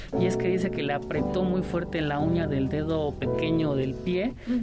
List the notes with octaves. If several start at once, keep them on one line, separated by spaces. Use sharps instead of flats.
B2 F#3 A3 C#4
D2 D3 G3 B3 D4
E2 B2 G3
B2 F#3 A3 E4 B4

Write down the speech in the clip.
y es que dice que le apretó muy fuerte la uña del dedo pequeño del pie,